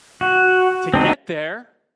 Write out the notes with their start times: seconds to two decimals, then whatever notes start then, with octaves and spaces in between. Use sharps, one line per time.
0.21 F#4
0.94 C4 D4 D#4 F#4